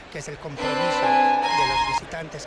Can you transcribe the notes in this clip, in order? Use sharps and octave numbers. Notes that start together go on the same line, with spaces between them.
C4 D4 B4
G#5
G#5 A#5 C6